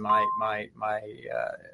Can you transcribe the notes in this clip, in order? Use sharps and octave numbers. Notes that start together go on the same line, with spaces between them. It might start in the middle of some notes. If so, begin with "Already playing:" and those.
C6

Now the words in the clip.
my my my uh,